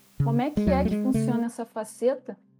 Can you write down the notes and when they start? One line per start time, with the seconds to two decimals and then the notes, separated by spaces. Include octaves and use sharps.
0.20 C#3
0.57 G#3
0.67 D#2 F#3
0.85 A3
0.91 G#3
1.14 C#3 A3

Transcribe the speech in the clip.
como é que é que funciona essa faceta